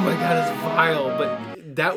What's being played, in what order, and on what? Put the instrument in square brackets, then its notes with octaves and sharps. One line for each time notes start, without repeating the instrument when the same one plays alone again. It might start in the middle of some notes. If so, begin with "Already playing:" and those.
Already playing: [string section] E3 G#3 B3 D#4 G4
[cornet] F5
E5
[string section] A2 F#3 A#3 C#4 [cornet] D#5